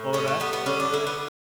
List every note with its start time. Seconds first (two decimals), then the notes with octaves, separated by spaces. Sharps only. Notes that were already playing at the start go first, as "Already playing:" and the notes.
Already playing: A2
0.13 G3 C#4
0.28 A3
0.40 G3 B3
0.53 B3
0.66 D3 C#4
0.80 D4
0.93 D3 E4
1.07 B3